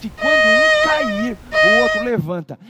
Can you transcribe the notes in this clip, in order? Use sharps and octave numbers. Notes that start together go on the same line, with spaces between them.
D#5
D#5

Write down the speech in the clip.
que quando um cair, o outro levanta.